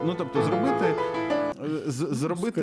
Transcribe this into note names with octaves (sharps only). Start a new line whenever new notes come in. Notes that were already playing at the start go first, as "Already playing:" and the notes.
Already playing: A2 F4 A4 B4
A2 E3 A4
F4
G#4
A4
B4
E4
D4